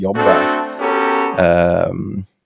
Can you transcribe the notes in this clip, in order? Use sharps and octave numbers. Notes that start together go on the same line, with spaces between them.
A3 C4 D4 F#4 A4
B3 C#4 F#4 G4 A4 A#4